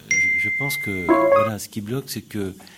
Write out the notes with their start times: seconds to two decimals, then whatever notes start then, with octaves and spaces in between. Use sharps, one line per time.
0.11 C7
1.09 E4 F4 C#5
1.32 C#5 D#6